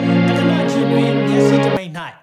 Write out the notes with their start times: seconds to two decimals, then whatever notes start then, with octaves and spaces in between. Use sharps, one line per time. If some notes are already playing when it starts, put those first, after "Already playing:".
Already playing: A#2 F3 A#3 C#4 F5
0.47 C#3 A#3 C#4 D#5
0.77 A#4
1.07 C#3 G#3 C#4 G#4
1.37 A#4